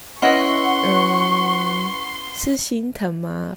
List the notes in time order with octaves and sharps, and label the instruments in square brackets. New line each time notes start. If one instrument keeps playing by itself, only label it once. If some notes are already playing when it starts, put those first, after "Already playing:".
[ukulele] C#4 E4 D#5 [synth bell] B4 F#5 [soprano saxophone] C6 [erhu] C#6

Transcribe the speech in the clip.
嗯，是心疼吗？